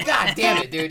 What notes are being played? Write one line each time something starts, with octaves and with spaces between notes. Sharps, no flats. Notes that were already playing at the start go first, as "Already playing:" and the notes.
F4 A4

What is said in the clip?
God damn it, dude.